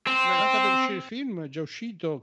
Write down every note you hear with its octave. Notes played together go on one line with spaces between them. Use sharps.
C4